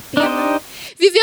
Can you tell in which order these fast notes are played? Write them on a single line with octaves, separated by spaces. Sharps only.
D4 D#4 G4 C5 D#5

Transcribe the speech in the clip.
pena. Viver